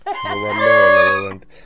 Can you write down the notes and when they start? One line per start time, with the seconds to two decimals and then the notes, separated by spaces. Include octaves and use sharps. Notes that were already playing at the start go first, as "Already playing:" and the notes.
0.13 C6
0.59 C#5 D5 D6
0.95 D#6